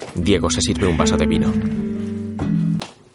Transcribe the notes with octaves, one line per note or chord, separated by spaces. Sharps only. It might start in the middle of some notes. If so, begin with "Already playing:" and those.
D2 B3
A3
G#1 D2 G#3
G2 G3
E3 G#3 C#4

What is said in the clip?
Diego se sirve un vaso de vino.